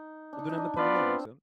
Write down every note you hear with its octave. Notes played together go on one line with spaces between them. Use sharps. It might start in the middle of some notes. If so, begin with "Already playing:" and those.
Already playing: D#4
D4
D#4
D#4
D4
B3 D4 F4 B4 D5
C4